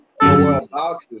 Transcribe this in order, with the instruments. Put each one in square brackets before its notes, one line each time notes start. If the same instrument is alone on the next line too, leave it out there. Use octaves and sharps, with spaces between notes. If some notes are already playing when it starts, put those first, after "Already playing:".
[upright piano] F#2 D3 G3 C#4 [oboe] A4